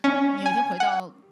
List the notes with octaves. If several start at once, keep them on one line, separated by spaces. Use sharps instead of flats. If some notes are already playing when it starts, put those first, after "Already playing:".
C#4
G#5
F#5